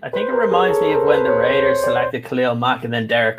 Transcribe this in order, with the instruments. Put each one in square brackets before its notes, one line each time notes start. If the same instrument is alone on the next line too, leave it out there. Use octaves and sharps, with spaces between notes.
[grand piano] B4 [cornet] C5
[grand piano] A#4
[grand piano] G#4 [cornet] C#5
[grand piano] A4
[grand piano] A#4 [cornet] C5
[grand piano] B4
C#5
C#5
C#5
D5